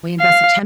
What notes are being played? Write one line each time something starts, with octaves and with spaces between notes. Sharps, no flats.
F5